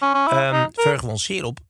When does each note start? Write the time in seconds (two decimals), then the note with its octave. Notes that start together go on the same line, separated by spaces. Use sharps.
0.02 C#4
0.14 C#4
0.27 E4
0.52 D#4
0.78 A#4